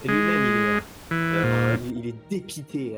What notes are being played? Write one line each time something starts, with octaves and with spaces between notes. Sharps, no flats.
G#3
E3
A#2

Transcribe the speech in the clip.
Et lui-même, il est, euh, Euh, il, est- il est dépité.